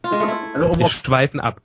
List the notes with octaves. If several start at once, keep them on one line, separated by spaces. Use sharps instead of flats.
F4
G#3
A3
E4